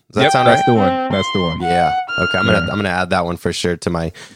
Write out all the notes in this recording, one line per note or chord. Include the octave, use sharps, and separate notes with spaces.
G5
C4
C6
F#5
F6